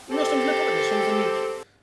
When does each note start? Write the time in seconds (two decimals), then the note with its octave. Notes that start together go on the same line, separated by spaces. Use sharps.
0.10 C4 G4 A4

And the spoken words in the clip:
E nós estamos na conversa, nós somos amigos.